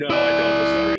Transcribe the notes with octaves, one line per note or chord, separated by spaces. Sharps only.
E4 D5